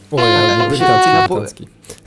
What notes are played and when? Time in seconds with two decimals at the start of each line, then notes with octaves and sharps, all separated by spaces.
0.17 F4
0.80 F#4